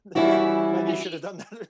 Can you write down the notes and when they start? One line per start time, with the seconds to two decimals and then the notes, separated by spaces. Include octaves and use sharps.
0.15 E3 G3 C#4 E4 F#4